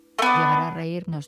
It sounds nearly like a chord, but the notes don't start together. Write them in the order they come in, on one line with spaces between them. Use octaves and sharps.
A3 B3 D4